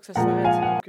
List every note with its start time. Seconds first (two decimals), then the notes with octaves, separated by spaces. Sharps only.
0.15 A#2 F3 G#3 F#5 A#5
0.44 F5 G#5
0.62 F#5